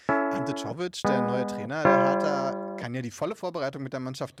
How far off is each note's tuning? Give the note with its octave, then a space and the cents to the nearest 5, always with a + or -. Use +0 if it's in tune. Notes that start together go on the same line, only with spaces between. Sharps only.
C#4 +20 E4 +15 A4 +0
G#3 -30 B3 -5
G3 +0 F4 -45 C5 +45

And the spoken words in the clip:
Ante Czovic, der neue Trainer der Hertha, kann ja die volle Vorbereitung mit der Mannschaft